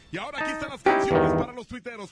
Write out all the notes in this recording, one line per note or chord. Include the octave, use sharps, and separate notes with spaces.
D#4 A5
C#4 D#4 E4 G4
E2 G2 D#3